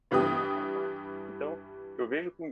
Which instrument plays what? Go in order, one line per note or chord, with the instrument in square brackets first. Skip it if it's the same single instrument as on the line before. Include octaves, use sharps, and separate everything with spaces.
[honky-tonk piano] G2 E3 G3 G5 D#6